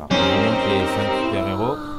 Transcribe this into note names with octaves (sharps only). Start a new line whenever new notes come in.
F#3 C4 C#4 D#4 G4 A#4 C5